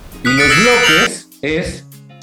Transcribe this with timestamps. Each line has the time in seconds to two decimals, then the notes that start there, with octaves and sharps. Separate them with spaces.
0.25 D#6 F#6 B6
0.38 F#6 A6 C#7 D7
0.50 E6 F#6 G#6 A#6 C7 E7
0.65 A#6 D7
0.83 F6 G6 C#7 F7 F#7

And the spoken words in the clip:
Y los bloques es,